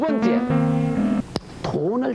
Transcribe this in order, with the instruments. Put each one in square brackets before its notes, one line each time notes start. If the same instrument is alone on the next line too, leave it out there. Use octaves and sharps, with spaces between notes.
[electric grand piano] A3
A#3
B3
[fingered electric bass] D#3 [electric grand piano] A#3 C4
[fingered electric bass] G#3 B3 D4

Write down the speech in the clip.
번째, 돈을